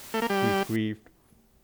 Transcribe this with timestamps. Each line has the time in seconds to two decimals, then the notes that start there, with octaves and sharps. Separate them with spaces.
0.14 A3
0.22 A#3
0.30 G3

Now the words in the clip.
he's grieved.